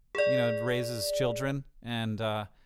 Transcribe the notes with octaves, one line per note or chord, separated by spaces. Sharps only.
G#4 D5